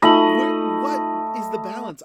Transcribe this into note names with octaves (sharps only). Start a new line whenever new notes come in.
A3 D#4 F4 D#5 B5 F#7